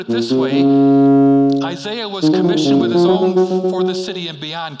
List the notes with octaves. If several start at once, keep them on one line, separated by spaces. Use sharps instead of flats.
A#2
C3
C#3
D#3
F#3
F3
D#3
C#3
A#2
F3
F#3
F#3
F#3
F#3
F#3
F#3